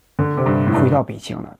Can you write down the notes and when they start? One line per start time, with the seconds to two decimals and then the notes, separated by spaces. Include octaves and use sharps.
0.19 D3
0.37 C3
0.46 G2
0.67 A2
0.74 G2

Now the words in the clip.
回到北京了。